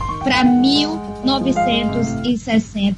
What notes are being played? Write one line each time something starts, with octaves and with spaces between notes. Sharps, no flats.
C6
D#3 C#6
G5
G#3
G5
D#3 F#5
G#3
G#3
G#3
G#3
G#3
F3
G#3 F5
G#3
C3
A2